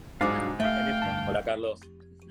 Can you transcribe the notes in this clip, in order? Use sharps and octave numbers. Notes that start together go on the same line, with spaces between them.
G#2 F#3 D4 F4 G#4 F5
A3 E5 F5 G5
D2 G2 A5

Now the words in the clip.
Ah. Teléfono. Hola, Carlos.